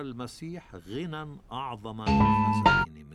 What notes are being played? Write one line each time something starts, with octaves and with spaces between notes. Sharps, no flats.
C#2 A5
G#2 A3 B5
F#1 C3 A#5 F6